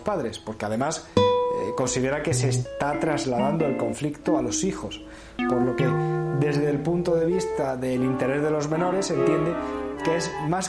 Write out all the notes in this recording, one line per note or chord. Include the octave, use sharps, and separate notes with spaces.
B4
B2 G4
C#5
D4 E4 F5
G#3 F#5 A#5
A#3 D4 F4 G#4 C5 F5
D#4
B3 F4
D#3
B4
A4
C#4 D4 G4
D3 C4 D4 E4 E5 A#5
F3 F4 G#4 C#5 D#5 E5
C4 D4 D#4 G#4
D3 G4 G#5 A5 B5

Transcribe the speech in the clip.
padres, porque además eh, considera que se está trasladando el conflicto a los hijos, por lo que desde el punto de vista del interés de los menores entiende que es más